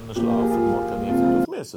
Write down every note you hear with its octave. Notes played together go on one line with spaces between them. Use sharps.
A#2 F3 A#3 G4
A#4
G#4
F4
C3 F3 G#3 C4 F4
F4